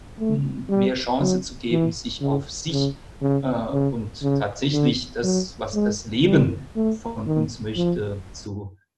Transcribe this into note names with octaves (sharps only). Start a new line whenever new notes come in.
A3
G3
F#3
E3
C#3
C#3
C#3
C#3
C#3
D3
F#3
G#3
G3
A3
D#3
F3